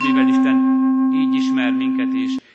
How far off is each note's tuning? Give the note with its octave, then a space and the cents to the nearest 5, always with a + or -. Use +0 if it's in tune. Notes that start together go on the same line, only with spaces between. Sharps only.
C4 +0 C6 +45